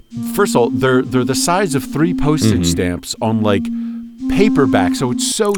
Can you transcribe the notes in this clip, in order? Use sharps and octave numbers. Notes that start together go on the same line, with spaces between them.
A#3
A#3
C4
A#3
C4
C4
C#4
C4
A#3
C4
A#3
C4
A#3
C4